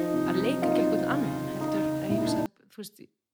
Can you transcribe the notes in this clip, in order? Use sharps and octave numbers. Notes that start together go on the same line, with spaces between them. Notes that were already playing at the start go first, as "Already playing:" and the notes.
Already playing: F3 D#4
C3
F#3
F#3 D#4 F4
C3
C#3
C#3
C#3 D#4
C#3
A#2 E4
D#4
D4